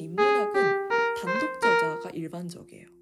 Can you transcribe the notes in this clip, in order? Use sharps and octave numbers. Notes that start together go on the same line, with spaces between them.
G#4
G4
A#4
C5
A#4